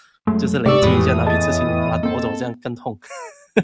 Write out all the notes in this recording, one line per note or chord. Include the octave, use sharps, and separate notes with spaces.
F#2 G#3 A3
C3 A3 G4 D5 C#6 E6
F2 A2 E3 G#3 D#6
E2 G#4 D#5 A5 A6
A#3 C4 A4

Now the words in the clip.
就是累积一下，然后一次性把他夺走，这样更痛？